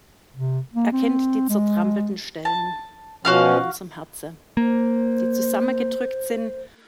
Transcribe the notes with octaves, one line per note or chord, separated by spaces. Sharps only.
C3
A#3
C4
G#3
A5
B2 F3 C#4 F#4 F5 F6
A#3 C5